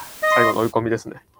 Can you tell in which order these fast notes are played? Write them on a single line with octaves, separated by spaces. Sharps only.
D#5 D#6 C6